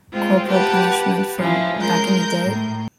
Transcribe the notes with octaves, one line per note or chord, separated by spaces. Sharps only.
G#3 C4 F4
G4 B4 F#5 A5
F3 C#4 E4
G#3 A#4 G6
A2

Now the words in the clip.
corporal punishment from back in the day.